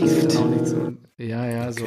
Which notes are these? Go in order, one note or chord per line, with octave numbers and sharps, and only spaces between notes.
C#3 E3 A#3 D#4
D#3
B2